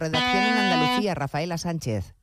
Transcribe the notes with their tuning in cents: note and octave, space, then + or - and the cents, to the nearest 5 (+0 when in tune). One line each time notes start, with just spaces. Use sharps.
B3 +15